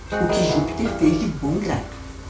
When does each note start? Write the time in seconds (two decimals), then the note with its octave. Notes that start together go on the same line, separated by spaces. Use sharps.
0.12 G#3 C4 F#4 F#5
0.29 D#3 G#3 E4 G#4
0.49 E3 F#3 F5
0.85 G2
1.03 C#5 D5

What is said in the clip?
o que Júpiter fez de bom grado.